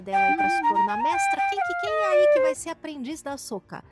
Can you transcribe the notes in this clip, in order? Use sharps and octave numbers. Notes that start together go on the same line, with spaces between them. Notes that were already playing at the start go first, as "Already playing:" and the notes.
G5
G5
A#5
A#5
G#5
A#5
G5
G5
G5
F5
D#5
D5
C5